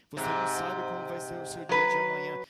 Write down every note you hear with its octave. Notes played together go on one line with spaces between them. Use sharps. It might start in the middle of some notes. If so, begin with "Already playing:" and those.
G#2 C3
F#3 B4